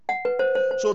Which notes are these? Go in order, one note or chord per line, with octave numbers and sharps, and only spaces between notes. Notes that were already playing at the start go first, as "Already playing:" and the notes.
F#5
B4
C5
C5
C5